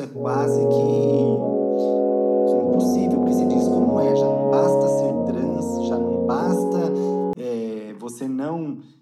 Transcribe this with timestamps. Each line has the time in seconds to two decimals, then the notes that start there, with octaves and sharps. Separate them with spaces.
0.13 B2 A#3 C#4 G#4 C#5
1.37 G#3 C#4 F#4 B4
2.63 F#2 F3 G#3 B3
3.87 C#3 G#3 D#4 G#4 C#5
5.12 F2 F3 A#3
6.37 F#3 C#4 G#4 B4